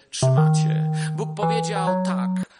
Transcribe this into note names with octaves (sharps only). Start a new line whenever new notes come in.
C3
D#3
E3
E3
F#3